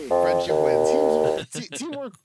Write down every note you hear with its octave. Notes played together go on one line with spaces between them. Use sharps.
F2
D#2